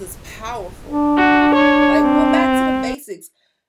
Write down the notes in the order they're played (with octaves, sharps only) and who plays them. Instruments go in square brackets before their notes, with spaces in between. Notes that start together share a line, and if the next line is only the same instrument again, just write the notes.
[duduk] D4
[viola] F#4
C#5
C4